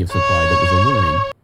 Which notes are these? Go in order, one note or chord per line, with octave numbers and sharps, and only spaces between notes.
C#5